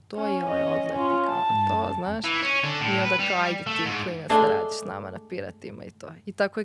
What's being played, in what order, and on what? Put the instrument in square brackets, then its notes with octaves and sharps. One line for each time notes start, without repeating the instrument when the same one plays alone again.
[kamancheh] C#4
C#4 D#5
C#4 F4
A5
[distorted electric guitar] E3
C#4
D3
A2
B4
G3
A3
G#2
[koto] G#3 A3 D4 G#4 D#5